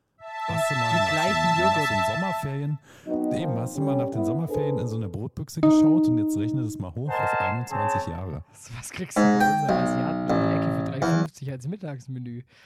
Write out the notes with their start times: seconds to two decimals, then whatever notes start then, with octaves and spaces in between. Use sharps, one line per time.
0.18 E5 A5
3.07 F#3 B3 C4 D#4
3.40 D#3 F3 A#3 C4
3.76 D3 G3 C#4
4.14 B3 E4
4.48 D4 G#4 A4 B4 C5
5.63 D#4
7.09 A#4 C5 D#5 F#5 G#5 A5
7.70 C4 C#4 G#4 A5
9.17 G#2
9.41 G5
9.69 B1
10.30 A1
11.02 E2